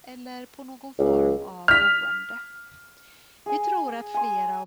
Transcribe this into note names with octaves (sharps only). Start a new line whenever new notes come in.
C#2
F6 B6
G#4 G#5
G#5 C6